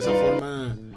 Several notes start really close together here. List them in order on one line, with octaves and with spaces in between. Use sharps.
B4 D5 F4 D#4